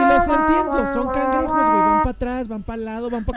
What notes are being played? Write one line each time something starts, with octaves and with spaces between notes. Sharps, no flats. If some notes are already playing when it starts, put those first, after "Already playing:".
Already playing: F4
D#4
C#4
C4
D#4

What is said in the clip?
Y los entiendo, son cangrejos, güey, van para atrás, van para el lado, van para